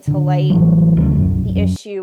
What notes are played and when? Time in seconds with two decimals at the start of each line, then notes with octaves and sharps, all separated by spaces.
0.08 D3
0.50 A1 E3 F#3 G3
0.97 D2 C#3
1.15 B1 F#2
1.56 F#2